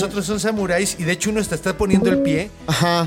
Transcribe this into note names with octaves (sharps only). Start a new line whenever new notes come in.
G3
A#3
C#4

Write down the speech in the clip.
los otros son samuráis y de hecho uno está, está poniendo el pie Ajá.